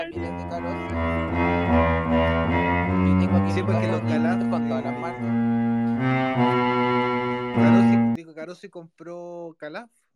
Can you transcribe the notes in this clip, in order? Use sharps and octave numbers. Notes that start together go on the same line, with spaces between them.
F2
F2
E2
F2
E2
E2
F2
F#2
G2
A2
A#2
B2
A#2
C3
B2
A#2